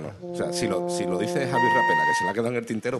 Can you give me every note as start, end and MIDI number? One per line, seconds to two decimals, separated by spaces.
0.20 2.04 53
1.54 2.30 82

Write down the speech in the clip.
no. O sea, si lo, si lo dice Javi Rapela, que se la ha quedado en el tintero,